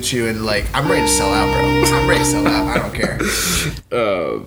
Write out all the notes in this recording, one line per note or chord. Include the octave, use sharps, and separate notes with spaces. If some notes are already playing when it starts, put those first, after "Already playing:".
C2 D4 A#4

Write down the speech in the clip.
Chew and like I'm ready to sell out, bro. I'm ready to sell out. I don't care.